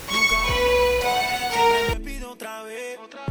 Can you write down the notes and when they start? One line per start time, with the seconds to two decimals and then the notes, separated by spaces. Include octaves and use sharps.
0.10 C#6
0.46 B4
1.02 F#5
1.50 A#4